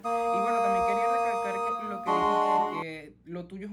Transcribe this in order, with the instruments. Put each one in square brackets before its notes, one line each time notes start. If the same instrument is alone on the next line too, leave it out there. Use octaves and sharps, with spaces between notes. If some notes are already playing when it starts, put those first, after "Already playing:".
[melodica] A#3 D#6
G#3 D4 F#4 C6